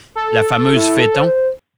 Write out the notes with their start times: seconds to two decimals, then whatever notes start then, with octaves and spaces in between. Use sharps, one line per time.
0.15 A4
0.74 E4
1.14 C5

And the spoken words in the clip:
la fameuse Phaeton